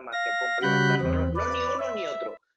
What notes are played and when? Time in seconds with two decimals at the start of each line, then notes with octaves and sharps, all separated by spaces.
0.13 F5 A#6
0.63 C#3 G3 F#4 B5 F#6 G6
1.01 E2 C4
1.36 B4 D5
1.79 E5